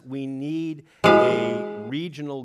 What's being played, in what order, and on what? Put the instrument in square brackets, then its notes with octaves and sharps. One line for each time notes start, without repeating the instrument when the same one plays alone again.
[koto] G#3 F5 [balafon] E4 F#4 G4